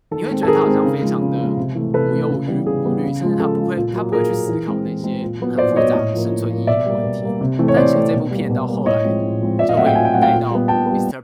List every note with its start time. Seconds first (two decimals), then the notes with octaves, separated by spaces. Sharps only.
0.11 D#3 A4
0.30 G#3 C4
0.43 A4
0.48 D#3 G#4 A#4
0.66 G#3 C4
0.84 C#3
1.02 F3 G#3
1.21 C#3
1.39 F3 G#3
1.57 C3
1.75 E3 A3
1.94 C3 A4 B4
2.12 E3 A3
2.30 C#3
2.48 E3 G3 B3
2.66 C#3 G#4
2.85 E3 G3 B3
3.03 C#3
3.22 F3 G#3
3.39 C#3 A4
3.57 F3 G#3
3.76 A#2
3.94 F#3 A#3
4.12 A#2 G#4 A#4
4.31 F#3 A#3
4.48 E3
4.67 G#3 C4
4.85 E3
5.03 G#3 C4
5.21 A#2
5.40 F#3 B3
5.58 A#2 C5 D5
5.76 F#3 B3 C#5 D#5
5.94 A2
6.13 F3 A#3
6.31 A2
6.49 F3 A#3
6.67 B2 D5 E5
6.86 G3 A#3
7.03 B2
7.22 G3 A#3
7.41 C3
7.59 E3 A3 C4
7.68 C#5
7.76 C3 C5 D5
7.95 E3 A3 C4
8.13 B2
8.31 G3 A#3
8.49 B2
8.68 G3 A#3
8.86 A2 C#5 D#5
9.04 F3 G#3 C4
9.23 A2
9.41 F3 G#3 C4
9.59 A#2 D5 E5
9.69 D#5 F5
9.77 F#3 A3 C4 E5 F#5
9.86 F5 G5
9.95 A#2 G#5
10.05 G5
10.14 F#3 A3 C4 F#5
10.22 F5 G5
10.32 A#2
10.51 G3 B3
10.68 A#2 G5 A5
10.86 G3 B3